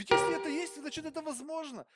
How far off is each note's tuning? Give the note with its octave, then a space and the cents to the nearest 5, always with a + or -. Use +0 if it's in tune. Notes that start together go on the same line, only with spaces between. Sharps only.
G4 +0 A#4 +25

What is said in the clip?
Ведь да. если это есть, значит, это возможно.